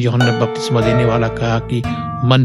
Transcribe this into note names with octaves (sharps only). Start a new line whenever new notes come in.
A#3 A4 F#5
A1 A#2 G3 D#5 E5
F2 A2 D#3 A#3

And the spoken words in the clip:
योहन ने बपतिस्मा देने वाला कहा कि मन